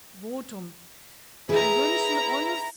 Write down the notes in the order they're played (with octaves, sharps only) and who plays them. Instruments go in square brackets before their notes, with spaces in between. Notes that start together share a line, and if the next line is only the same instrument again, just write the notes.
[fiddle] E4 A#5 [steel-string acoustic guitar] G#4 B4